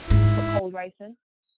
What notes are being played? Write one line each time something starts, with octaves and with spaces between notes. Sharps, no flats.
G#2 E4